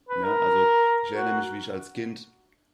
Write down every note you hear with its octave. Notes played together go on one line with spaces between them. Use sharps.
B4
A#4
F#4